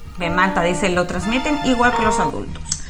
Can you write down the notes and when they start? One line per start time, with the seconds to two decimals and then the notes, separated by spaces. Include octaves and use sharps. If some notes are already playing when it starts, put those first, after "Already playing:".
0.21 D4
1.21 D#4 F5 A5 A6
1.93 A#3 A#4 C#6